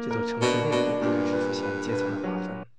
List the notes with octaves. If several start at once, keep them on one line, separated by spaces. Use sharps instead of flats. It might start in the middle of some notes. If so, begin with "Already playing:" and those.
Already playing: A#3
A#4
B2 D4
B2 D4
G2 A#2
B4
B4
B4
F#3